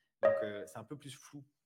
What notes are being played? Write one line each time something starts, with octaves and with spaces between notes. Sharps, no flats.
C#5 D#5